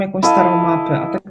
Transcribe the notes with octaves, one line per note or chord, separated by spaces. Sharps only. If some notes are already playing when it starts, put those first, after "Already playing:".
E4 A4 D#5 F5